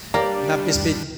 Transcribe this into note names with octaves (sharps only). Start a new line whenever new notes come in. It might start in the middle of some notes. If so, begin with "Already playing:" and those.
G3 A#3 D4 G4 D5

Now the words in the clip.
na, perspe